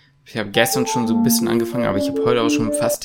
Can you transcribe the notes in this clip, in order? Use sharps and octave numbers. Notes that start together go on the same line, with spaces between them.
G5
A4
A5
A#3
F4
D5
C#4
A4
D4
D5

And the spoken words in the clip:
Ich habe gestern schon so ein bisschen angefangen, aber ich habe heute auch schon fast